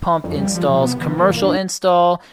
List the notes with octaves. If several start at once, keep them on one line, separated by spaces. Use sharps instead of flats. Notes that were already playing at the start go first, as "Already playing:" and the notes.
F2
G3
F3
C3
B3
E3
A#3
A#2
D4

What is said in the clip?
pump installs, commercial install,